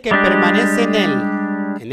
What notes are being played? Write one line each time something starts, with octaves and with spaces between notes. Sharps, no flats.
G3 G#3 D4 G4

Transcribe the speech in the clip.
que permanece en él, en